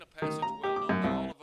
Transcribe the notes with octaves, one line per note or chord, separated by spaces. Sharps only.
D#3
A#5
G4
D6
F#2
C2